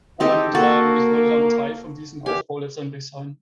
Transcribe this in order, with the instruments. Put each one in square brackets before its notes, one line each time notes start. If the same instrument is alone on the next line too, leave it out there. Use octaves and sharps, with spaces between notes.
[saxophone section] E3 G#3 D#4 [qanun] C4 G4 A4
[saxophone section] A#3 [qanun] F#4 A4
[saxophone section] E2 G4 [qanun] G#5